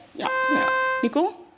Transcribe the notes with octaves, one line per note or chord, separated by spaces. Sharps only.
C5